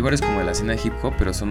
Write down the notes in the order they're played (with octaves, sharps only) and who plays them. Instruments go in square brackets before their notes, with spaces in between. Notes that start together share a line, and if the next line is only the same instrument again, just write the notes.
[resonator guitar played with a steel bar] G#4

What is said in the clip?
varios como de la escena de hip hop, pero son